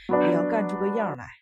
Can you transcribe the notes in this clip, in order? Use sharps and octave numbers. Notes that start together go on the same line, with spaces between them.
F#3 B3 D4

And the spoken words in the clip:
也要干出个样来，